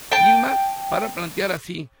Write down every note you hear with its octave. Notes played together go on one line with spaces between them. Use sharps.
G5 A5